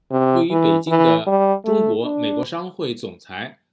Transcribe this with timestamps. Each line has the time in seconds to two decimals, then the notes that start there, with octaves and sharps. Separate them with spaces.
0.11 C3
0.50 E3
0.88 E3
1.27 G3
1.66 A3
2.04 D4